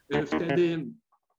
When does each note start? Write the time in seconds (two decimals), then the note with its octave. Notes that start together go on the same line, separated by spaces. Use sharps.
0.14 D2 D3
0.32 D#2 D#3
0.49 C#3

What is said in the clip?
wtedy